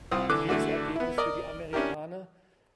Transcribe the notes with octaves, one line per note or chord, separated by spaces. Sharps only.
C2 C4 F4 D#6
D3 E3 D6 F#6
D3 E3 A3 D4 F#4
B3 E4
A#4 D5 D#5
C#4 D4 E4 G4 A#4